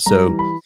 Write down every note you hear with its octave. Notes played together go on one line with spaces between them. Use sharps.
G3 A#5
E3
B5